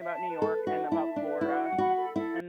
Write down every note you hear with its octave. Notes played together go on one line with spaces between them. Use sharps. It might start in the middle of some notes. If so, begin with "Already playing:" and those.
Already playing: E5
A5
B4
A4
B4
D4 F#4
A5
E4
E5
D4
B4
E4 F#4
F#5
F#4 B5
A4
E4 A4